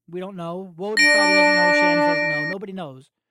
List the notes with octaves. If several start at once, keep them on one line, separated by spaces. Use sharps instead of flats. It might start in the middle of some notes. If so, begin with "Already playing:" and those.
D4 A#6 D7